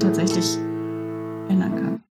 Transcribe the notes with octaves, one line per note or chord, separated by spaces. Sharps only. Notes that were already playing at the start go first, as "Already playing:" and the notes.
Already playing: A2 E3 A3 G#4
A4
C3 E3 A3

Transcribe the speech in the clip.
tatsächlich ändern kann.